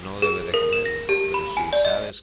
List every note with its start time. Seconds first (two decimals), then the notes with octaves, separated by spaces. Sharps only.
0.22 G#4
0.54 A#4
0.73 E7
0.85 A#6
1.09 G4
1.34 B5
1.57 G#5
1.73 D5
1.85 D#5